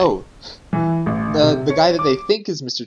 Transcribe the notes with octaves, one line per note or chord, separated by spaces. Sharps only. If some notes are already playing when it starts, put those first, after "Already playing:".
E3
A1
C3
C#5
D6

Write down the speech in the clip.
oh, the the guy that they think is Mr.